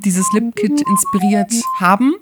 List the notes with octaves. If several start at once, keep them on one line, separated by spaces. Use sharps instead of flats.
C6
A#3
G#4
D4
C6
C#6
F#5
F5
A#3
C6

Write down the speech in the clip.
dieses Lipkit inspiriert haben.